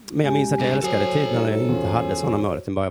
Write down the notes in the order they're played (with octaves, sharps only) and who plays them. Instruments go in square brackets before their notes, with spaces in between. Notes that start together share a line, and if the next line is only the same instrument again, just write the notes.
[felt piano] C#2 G#2 [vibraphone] G4 G#5
[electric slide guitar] G3 D4 G#4
[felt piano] F#3 [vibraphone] F#4 C5 C#5 [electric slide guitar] A4 G#5
[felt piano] G3 D#4
E2 C#4 F4